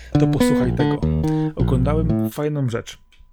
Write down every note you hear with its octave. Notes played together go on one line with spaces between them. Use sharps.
D3
B3
A#1
D3
D#2
D#3
A#1
A2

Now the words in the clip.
to posłuchaj tego. Oglądałem fajną rzecz.